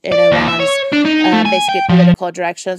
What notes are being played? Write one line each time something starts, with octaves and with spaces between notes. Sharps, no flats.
D5
D#2
E5
C#5
D4
D#4
A3
G#5
G5
F3